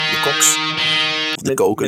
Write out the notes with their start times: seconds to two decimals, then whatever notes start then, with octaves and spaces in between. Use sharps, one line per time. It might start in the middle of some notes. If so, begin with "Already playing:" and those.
Already playing: D#3
0.78 D#3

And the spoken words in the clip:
De koks. Of de Met, koken.